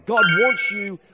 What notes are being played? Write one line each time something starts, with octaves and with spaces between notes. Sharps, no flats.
F6
G6
C#7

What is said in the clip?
God wants you